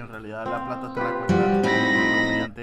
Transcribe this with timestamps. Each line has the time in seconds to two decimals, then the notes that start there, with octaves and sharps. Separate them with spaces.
0.46 C4 F5
0.97 F4 G4 B4
1.29 F3 G3 F#4
1.63 A2 C4 D#4 B5 A#6
1.94 F4